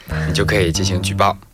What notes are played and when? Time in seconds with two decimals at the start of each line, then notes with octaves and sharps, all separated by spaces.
0.11 D#2
0.75 G2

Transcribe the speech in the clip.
你就可以进行举报。